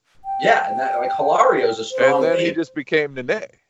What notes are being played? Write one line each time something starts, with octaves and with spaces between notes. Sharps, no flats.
G5
C5